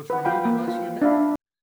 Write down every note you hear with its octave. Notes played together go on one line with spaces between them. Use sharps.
B4 F#5
F4 F5 G5 B5
A#3
F4
D4 E5 F5 B5